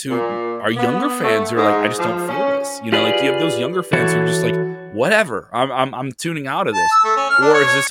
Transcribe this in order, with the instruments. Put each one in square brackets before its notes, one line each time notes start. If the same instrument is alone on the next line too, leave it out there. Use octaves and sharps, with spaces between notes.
[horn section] A#2
B3
A3
G#2
F3
C#4
[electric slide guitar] F4 G4 G#4 B4 D5
E3 F#4 A4 C#5
[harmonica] A5
E6
A3
C#4
F6
D4
C#5
C#5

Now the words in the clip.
who are younger fans who are like, I just don't feel this? You know, like you have those younger fans who are just like, whatever. I'm, I'm, I'm tuning out of this. Or is this